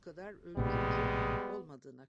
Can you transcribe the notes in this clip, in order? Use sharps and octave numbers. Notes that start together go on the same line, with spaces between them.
A#1 A2 C3 G3 G#3 B3